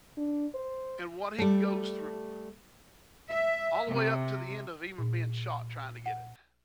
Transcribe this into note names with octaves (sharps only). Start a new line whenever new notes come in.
D4
C5
G3 A3
E5
C3
A#2
F#5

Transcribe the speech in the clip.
And what he goes through, all the way up to the end of even being shot trying to get it.